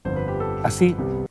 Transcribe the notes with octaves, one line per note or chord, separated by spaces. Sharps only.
G1 F2 D3 F3 B3 C5
B4
G4
A4
C2 C3 G3 B3